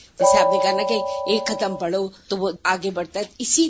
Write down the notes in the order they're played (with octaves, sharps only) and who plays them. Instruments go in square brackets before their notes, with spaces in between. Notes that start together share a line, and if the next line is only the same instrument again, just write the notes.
[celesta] C#5 D5 G5 B5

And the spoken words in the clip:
جیسے آپ نے کہا نا کہ ایک ختم پڑھو تو وہ آگے بڑھتا ہے۔ اسی